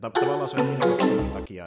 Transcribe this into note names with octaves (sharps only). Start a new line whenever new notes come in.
F4 F#4 G#4 A4 F#5
C#3 B3 A4
F#3 F4 G#4 B4 C#5
G3 C4 D#4 A4
C2